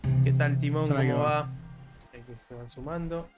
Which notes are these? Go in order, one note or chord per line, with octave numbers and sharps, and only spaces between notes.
C3 E3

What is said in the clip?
¿Qué tal, Timón? ¿Cómo va. va? Ahí que se van sumando.